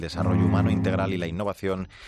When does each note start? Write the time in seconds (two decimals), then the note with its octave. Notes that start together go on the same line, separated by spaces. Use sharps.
0.15 F2 G#2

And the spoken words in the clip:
Desarrollo Humano Integral y la Innovación